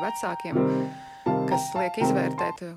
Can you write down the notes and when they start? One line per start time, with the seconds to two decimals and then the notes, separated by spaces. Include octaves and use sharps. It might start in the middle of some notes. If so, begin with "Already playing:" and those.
Already playing: G5 A#5
0.52 C3 D#3 G3 C4
1.26 C3 D#3 G3 C4 F5 A5
1.51 G5 A#5
1.76 F5 A5
2.00 C3 D#3 G3 C4 G5 A#5
2.38 A5 C6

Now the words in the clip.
vecākiem. Uh, kas liek izvērtēt,